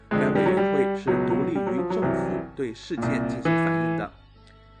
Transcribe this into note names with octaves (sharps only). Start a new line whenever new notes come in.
F2 D3 G#3
G3
F#3
G3
C#2 B2 F#3
F#3
G3
F#3
F3
F#3
C2 C3 E3
A#2
C2
E3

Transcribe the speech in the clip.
该委员会是独立于政府对事件进行反应的。